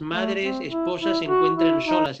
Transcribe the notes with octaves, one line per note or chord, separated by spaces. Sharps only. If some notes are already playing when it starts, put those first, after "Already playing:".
A3
C4
E4
E4
F#4
E4
D#4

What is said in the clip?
madres, esposas se encuentran solas